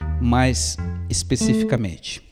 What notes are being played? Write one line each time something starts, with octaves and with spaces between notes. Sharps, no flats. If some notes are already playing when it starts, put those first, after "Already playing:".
D#2
F2
A3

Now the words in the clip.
mais especificamente.